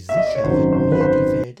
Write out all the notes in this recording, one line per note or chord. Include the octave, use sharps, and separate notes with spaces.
E5
D#5
D5
C#5
G#1 F#2 D#3 F#3 C5
C5
B4
C5